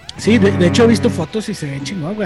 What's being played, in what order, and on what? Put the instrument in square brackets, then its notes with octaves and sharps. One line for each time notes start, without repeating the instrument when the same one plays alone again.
[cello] G2 C#3